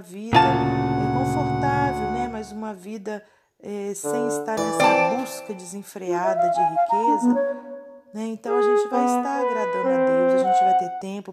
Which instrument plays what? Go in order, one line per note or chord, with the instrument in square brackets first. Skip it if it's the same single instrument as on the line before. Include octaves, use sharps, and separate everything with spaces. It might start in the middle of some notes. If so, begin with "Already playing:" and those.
[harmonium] D2 F#5 [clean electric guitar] A#2 C#3 [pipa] A#3 F4 A5
[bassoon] D3
[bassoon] E3 [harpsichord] D5
[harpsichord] C4 [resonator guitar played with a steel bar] D5 A5
[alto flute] F4
E5
F5
G#5
F5
A#5
D4
B3
C#5
[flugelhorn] G#4
B3
B4
C4
F#5